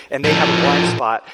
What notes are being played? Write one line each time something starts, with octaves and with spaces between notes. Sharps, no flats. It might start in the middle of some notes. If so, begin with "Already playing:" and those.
A2 F3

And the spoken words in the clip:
and they have a blind spot.